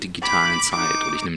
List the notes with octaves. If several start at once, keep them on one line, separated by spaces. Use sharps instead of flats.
B5 D6
D#4 D6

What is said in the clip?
digitalen Zeit, und ich nehme